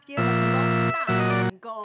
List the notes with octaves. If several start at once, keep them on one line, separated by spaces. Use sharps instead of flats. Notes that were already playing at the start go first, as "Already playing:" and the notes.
A#2 F3 E5
A#2 F#3 E5
D#5
D5